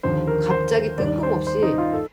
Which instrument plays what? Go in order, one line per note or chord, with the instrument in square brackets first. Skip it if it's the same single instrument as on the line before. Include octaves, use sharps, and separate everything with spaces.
[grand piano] D#2 D3 F3 C5
A#4
C5
D#2 D#3 G3 D5
C5
C5
D#4
F4
A4